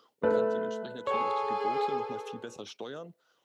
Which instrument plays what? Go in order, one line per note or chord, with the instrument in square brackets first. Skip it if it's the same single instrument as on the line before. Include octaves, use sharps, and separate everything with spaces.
[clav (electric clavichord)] A3 [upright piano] B4
[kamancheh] G#4 A4 [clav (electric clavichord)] C#5